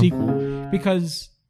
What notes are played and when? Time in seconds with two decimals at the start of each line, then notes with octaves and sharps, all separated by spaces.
0.11 C3
0.19 A2
0.28 C#3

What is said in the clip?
sequel because